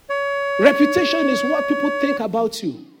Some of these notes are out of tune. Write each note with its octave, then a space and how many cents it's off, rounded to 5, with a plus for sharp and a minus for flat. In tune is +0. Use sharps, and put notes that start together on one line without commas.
C#5 +25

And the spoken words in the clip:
reputation is what people think about you.